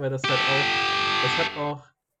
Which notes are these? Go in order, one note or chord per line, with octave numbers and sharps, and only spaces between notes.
G4 A4